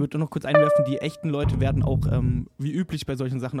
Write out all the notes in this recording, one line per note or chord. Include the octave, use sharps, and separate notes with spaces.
D5
D1 G#1 D3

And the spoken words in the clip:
würde noch kurz einwerfen, die echten Leute werden auch, ähm, wie üblich bei solchen Sachen,